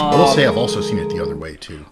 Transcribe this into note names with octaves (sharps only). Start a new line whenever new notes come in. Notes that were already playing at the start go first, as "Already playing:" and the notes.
Already playing: D3 F3 G#3
A4 B4
G#4 A#4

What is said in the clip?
I will say I've also seen it the other way too.